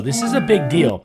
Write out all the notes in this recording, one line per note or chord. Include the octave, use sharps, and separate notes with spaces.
A#3 F5 C#7
A#1 G5 D#6
D3 G6 G#6 D7 F7
D4 E5 F#5
E1 A#2 B3 F#4 G6 F#7